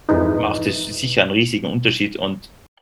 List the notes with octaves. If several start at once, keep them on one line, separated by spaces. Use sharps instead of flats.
F2 G#2 E3 D#4